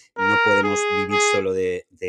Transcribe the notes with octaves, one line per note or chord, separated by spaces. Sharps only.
A#4
G#4
G#4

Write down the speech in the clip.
no podemos vivir solo de,